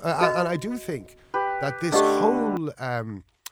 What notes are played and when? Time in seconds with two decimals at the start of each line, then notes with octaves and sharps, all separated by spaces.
0.21 F#4 D#5
1.34 G4 B4
1.92 D3 A3 G4 D#5 D6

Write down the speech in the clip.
And I do think that this whole um,